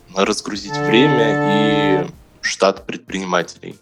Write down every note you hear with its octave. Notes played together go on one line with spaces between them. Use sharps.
D3 A4